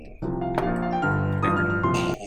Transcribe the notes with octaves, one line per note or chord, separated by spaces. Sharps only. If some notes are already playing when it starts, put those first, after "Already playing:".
C2 C3 F3
F5
A#1 A#2 F3 F5
F5
G5
G1 G2 D3 F6
A1 G2 F3 D#6
F6
F6
C2 A#2 F3 C6